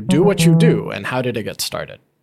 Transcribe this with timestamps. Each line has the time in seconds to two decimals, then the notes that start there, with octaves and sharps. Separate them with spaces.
0.09 F#3
0.23 F3
0.39 E3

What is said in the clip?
do what you do and how did it get started?